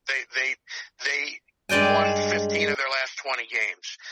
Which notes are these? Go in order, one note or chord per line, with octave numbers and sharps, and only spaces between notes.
G2 G#3 D5 G5 G#5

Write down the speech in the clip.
They they they won 15 of their last 20 games.